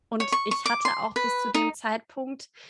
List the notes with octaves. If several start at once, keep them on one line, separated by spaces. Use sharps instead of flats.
C#5
C#6
C#6
D6
C6
B4
D#4